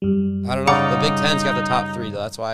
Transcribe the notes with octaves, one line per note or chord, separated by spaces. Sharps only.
F#2 G3
C#3 D#4 D5 F#5 A#5 D6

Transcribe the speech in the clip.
I don't know. The Big Ten's got the top three though. That's why